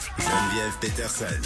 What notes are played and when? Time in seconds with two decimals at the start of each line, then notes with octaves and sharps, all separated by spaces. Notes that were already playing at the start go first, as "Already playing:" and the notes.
0.20 F4
0.26 A4
0.33 B4